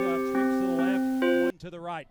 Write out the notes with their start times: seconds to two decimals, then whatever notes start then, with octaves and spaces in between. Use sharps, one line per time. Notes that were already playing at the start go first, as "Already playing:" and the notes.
Already playing: C4 G4 C5
0.35 C4
0.79 C4
1.22 F4 C5